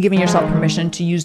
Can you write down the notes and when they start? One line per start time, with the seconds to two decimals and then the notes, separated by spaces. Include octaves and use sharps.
0.16 F3
0.26 G#3
0.36 D#3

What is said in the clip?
giving yourself permission to use